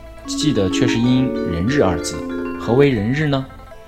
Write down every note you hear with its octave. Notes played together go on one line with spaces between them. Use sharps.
C#4
E4 G#4
C#4
E4 G#4
A#3
D4 F#4 A4 C#5
A#3
D4 F#4 A4 C#5
D4
F4 A4 C5
D4
F4 A4 C5
C4
F4 G#4
C4
F4 G#4